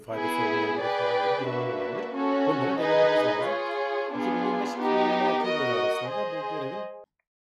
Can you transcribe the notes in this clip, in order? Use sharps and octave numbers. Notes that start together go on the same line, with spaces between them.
B3 E4 G#4
G#4 B4 D5 G5
A#3 D4 F#4 B4 E5
C#4 F#4 A4 C#5
D#4 G#4 B4 D#5
F4 G#4 C#5
B3 D4 F4 G#4
B3 D#4 G4
F#4 A#4 D#5
G#4 C5 D#5